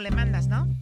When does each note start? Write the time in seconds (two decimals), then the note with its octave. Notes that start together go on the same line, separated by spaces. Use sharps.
0.09 C2 C3